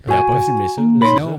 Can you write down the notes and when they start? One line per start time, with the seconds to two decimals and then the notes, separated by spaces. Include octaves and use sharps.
0.09 F#4 G#5
0.78 A#3
1.02 D#4 C#5 B5 C6